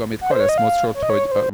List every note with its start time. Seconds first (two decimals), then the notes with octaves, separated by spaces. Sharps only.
0.21 F#5
0.31 C5
0.40 C#5
0.49 D#5
0.58 F5
0.94 C#5
1.03 D#5
1.10 C#5
1.27 C#5
1.31 C5